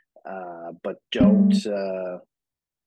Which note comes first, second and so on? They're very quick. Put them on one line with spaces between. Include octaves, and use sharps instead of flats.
C4 G3 A3